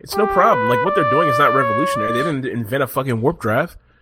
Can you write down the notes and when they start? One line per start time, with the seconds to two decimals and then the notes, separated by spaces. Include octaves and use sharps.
0.14 G4
0.50 B4
0.86 D5
1.59 C#5
1.96 D5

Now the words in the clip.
It's no problem. Like what they're doing is not revolutionary. They didn't invent a fucking warp drive,